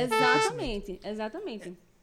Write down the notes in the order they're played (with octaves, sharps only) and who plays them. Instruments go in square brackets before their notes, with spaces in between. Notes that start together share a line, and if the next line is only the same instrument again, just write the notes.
[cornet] A4